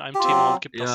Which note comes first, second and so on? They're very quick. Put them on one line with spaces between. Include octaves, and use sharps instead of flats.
G4 F4 C4 F#3